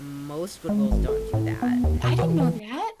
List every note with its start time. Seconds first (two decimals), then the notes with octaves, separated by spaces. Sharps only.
0.69 G#3
0.91 G#1
1.08 A4
1.33 A2
1.62 B3
1.84 D#2
2.04 B2
2.22 E3
2.40 E3